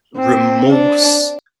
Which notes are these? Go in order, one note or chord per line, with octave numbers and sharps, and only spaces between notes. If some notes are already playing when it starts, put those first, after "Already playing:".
C4
D4